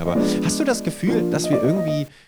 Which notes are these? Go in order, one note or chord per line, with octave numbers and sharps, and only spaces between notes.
D#5
F3 G#3 B3 D4 D5
F3 A#3 D4 F4
D#5
D5
D#5
D#5
D#5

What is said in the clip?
Aber hast du das Gefühl, dass wir irgendwie,